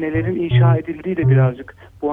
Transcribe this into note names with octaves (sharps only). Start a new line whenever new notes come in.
A2
B2
C3